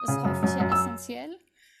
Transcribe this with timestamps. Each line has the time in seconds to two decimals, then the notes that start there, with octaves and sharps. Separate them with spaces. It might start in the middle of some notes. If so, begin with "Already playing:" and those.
Already playing: D#6
0.08 C#3
0.25 F#2
0.43 F#2
0.60 F#2
0.72 E6